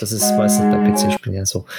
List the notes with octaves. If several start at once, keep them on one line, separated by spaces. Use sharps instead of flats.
G#3 F#4 D#5 F#5
D#4 G#4 F#5
F#4 C#5 G#5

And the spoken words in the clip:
Das ist meistens bei PC-Spielen ja so.